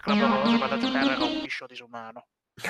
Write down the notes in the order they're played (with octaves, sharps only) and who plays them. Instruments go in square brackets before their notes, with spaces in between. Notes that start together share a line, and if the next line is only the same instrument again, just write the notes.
[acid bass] G#3
A#3
G#3
A#3
C4
C#4
D#4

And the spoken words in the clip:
clamoroso, ma da giocare era un piscio disumano.